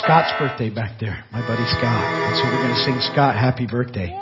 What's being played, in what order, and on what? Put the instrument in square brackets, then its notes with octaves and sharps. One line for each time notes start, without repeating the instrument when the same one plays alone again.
[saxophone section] B2 D3 A3 E5 F5
[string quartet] B2 E3 G#4 B4 D6 A6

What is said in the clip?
Scott's birthday back there, my buddy Scott. And so we're going to sing Scott happy birthday.